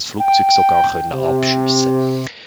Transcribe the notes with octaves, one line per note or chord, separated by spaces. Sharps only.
G5
C3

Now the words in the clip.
Flugzeug sogar können abschiessen.